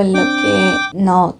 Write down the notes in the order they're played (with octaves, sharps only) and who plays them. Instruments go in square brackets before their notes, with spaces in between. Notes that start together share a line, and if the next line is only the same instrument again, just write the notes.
[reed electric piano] C4 D4 [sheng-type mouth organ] G5 D6